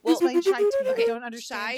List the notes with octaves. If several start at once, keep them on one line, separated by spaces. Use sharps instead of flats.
E4
F4
F4
G4
G#4
C#5
C5
A#4